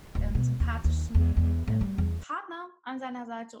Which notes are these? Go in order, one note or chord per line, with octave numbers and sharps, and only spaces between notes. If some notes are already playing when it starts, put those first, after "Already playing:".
D1
B2
D#2
D#2
E2
E2
A2
G3
E2